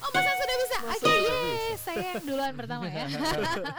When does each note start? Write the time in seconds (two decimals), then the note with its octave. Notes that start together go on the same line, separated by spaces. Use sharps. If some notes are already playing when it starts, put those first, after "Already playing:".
0.14 F#5
1.05 D#5